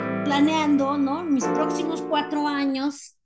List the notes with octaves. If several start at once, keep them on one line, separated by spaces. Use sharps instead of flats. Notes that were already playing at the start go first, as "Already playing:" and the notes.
Already playing: A2 E3 G3 C4 E4
F3 A#3 D4 F#4 A4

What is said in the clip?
planeando, ¿no? Mis próximos cuatro años